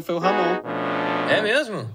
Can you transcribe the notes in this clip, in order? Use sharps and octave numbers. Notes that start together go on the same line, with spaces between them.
B3 D#4 F#4 G#4
B2 F3 A3 C#4 D4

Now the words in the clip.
Foi o Ramon. É mesmo?